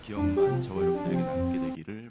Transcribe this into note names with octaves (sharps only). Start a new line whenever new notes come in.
F2 D4
G4
C3 F3
F2 G4
D4
C3 F3
C4
F2